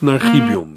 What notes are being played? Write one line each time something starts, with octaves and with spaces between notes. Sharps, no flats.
A#3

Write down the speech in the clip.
naar Gibeon,